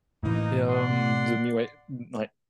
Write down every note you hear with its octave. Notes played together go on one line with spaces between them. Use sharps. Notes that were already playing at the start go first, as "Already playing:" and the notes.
A2 E3 A#3 D#4
D5 F#5 C6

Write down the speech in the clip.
Et euh, Demi, ouais. ouais.